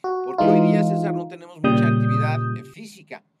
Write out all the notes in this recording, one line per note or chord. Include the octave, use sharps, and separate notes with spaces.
F#4
E3 G#3 D#4 F4
A#2 C#3 G3 D#6 G6